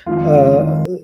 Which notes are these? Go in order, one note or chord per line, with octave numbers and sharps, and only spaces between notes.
F2 D#3 G#3 F4
D#3 G#3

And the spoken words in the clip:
äh,